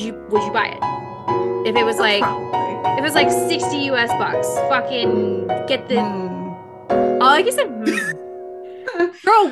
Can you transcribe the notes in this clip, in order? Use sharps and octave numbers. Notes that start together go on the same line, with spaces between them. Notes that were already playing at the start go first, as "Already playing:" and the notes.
Already playing: C#2 F3 B3
G#5 B5
G#5 B5
A#2 F#3 A#3 G#5 B5
G#5 B5
G#5 B5
F#5 A#5
F#5 A#5
A#2 F#3 B3 F5 G#5
F#5 A#5
F#5 A#5
B4 D#5
C#5 F5
G#2 F3 B3 F#4 A#4
D#5 F#5
F#5 A#5
B2 G#3 B3 C#5 F5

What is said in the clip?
you would you buy it? If it was oh, like probably if it was like 60 US bucks, fucking get the mm. oh I guess I mm. Girl,